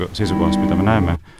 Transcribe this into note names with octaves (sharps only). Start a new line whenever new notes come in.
D#3 G3 B3 E4
F2 C#3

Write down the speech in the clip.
seisukohast, mida me näeme,